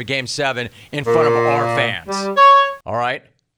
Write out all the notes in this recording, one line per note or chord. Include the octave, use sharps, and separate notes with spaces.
A#2
G3
C#5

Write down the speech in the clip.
a game seven in front of our fans. All right?